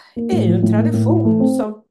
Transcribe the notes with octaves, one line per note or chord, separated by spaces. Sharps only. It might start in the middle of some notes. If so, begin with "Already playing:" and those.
A#3
A2
F3
A2
A#3
A2
E4
A3
C4